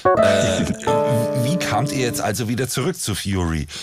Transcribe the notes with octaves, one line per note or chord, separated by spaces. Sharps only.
F#4 C#5
A3 D#5 E5
D3 G#3 A4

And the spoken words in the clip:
Äh, wie kamt ihr jetzt also wieder zurück zu Fury?